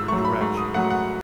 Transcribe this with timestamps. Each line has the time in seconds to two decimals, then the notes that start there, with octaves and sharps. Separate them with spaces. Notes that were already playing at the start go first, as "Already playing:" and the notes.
Already playing: G#2 E6
0.08 A3 C#6
0.12 F#3
0.25 B5
0.41 G#2 C#6
0.57 D#6
0.74 F#3 A3 F#5
0.90 F#5